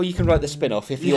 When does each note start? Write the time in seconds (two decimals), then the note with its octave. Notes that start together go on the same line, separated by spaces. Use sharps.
0.18 A#2
0.24 F#2
0.30 E3
0.35 D3